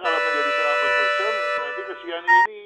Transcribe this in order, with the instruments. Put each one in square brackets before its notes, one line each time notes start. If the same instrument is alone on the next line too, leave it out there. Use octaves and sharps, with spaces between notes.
[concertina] B4 D5 E6
[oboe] A#5